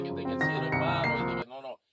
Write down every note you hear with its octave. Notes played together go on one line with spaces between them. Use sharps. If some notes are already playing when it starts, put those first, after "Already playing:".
Already playing: C#3 F3
F#2
C4
D#3 A#6
C3
C2 C#7
C2
A#3 C7
F3